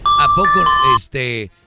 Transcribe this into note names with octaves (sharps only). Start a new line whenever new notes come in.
D6
A6
C6